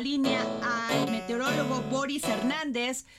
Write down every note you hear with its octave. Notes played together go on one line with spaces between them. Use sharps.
B1 E2 A2
C2 F#2 D3 C#4
F#3
D2 F#3 B3
E3 F#3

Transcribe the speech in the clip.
línea al meteorólogo Boris Hernández.